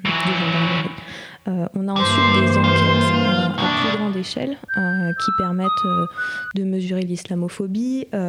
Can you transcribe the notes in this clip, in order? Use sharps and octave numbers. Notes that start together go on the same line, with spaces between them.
E3 F#3
G2 D3 E3 A#3 C5
F4
C2 B2 D4
G6
E6
D#6
F#6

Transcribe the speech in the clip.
de gendarmerie. Euh, on a ensuite des enquêtes euh, à plus grande échelle qui permettent de mesurer l'islamophobie.